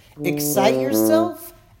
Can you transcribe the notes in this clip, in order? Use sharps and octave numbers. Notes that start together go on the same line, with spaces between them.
D3
C3
A2